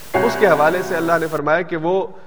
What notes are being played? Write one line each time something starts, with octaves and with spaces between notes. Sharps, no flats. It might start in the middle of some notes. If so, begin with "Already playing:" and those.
C2 F#4 C#5 G#5 C7